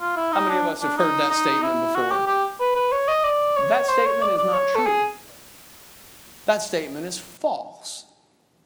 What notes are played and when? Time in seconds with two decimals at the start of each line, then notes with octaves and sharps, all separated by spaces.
0.01 F4
0.17 E4
0.33 D#4
0.50 D4
0.82 D4
0.98 D#4
1.30 D#4
1.63 E4
1.95 F#4
2.11 G4
2.27 G4
2.60 B4
2.76 B4
2.92 C#5
3.08 D#5
3.24 D5
3.57 C#5
3.89 C5
4.06 C#5
4.22 D5
4.38 D5
4.53 C#5
4.75 A4
4.86 G#4